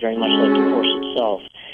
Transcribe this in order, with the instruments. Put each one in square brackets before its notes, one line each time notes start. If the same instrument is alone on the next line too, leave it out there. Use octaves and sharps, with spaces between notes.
[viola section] G#3 C#4 F#4 A4